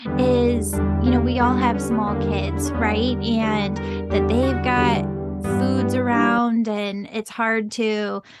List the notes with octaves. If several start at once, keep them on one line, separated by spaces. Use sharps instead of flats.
E2 D3 G3 B3
E2 D3 G3 D4
A#3
E2 D3 G3 B3
B3
C#4
B3
E2 D3 G3 A#3
E4
D4
C#4
E2 D3 G3 B3
A#4
E2 D3 G3 B4
A#4
E2 D3 G3 G4
F#4
E2 D3 G3
G2 E3 G3 B3
B3
E3 G3 D4
E4